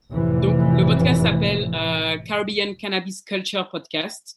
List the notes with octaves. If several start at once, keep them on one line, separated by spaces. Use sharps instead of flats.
F1 F2 A2 C3 E3